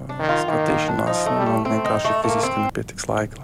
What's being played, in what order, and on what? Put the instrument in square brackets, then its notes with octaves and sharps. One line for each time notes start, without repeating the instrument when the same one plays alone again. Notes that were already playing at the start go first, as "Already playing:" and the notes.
[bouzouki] D4
[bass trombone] D#3
[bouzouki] F4
[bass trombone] D#3 [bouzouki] A#3
[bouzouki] A#3
D4
[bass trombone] F3 [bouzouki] D#4
[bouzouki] A3
[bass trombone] G3
[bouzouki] A3
[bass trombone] A3 [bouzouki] C4
[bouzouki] D#4
A3
[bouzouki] A3 [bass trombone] A#3
[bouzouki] C4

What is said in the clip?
skatīšanās nu, man vienkārši fiziski nepietiks laika.